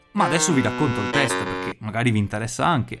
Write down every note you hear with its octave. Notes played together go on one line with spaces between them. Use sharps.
F3
D#3
B2
A#2
F#2
F#2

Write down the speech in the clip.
Ma adesso vi racconto il test perché magari vi interessa anche.